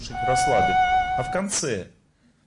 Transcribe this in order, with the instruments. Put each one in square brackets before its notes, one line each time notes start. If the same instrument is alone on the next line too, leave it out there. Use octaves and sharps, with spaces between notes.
[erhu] F#5